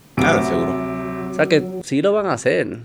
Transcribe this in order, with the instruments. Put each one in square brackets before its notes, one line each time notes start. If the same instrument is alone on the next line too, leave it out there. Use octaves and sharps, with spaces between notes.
[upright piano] D2 C3 D7 [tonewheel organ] F#3